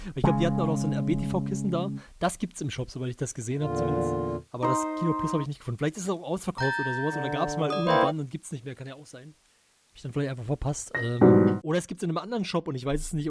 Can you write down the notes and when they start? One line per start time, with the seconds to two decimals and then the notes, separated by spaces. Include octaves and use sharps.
0.24 C#3 G#3
3.58 E2 A#2 D3 F4
4.62 D#4 C5
6.58 A#5 G6 A6
7.09 D3
7.70 D5 D#6
7.87 A#3 E4 B4 C5 E5 G5
10.95 A#6
11.21 G#2 B2 E3 F#3 G3